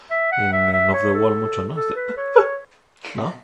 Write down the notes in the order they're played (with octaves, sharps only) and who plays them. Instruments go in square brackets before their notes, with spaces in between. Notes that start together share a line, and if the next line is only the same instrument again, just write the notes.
[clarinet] E5
F#5
E5
E5
C#5
A4
A4
B4
C#5
C#5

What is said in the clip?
En, en Off the Wall mucho, ¿no? Este, ¿no?